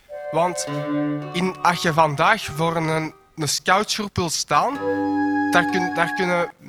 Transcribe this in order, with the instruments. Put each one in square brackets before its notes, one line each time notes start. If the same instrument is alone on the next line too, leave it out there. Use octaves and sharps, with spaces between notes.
[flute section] C5 D5 F#5
[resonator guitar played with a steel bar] D3
[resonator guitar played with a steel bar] F#4 [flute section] D6
[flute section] A#5 C#6 D#6
F5
G4 D#6
[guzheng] G2 [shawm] G#5
[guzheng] F#4